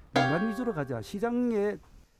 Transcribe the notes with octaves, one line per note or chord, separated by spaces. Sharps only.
G4 C#5 F5